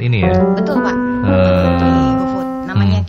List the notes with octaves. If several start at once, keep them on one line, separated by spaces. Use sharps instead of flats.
F#3
G3
A3
B3
C#4
C4
C4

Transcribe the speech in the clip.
ini ya. Betul, Pak. Eh, di GoFood. Namanya hmm.